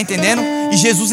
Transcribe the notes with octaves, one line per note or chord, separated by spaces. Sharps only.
D4
D#4
E4
D4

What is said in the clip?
entendendo? E Jesus